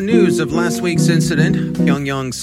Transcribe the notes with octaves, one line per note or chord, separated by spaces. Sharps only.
F#3 A#3 F4
F#3 A#3 F4
D#3 F#3 B3
D#3 F#3 B3
F3 B3 D#4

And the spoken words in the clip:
news of last week's incident. Pyongyang's